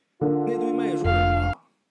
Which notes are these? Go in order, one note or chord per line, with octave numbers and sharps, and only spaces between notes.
D3 A#3 F4
F1 F5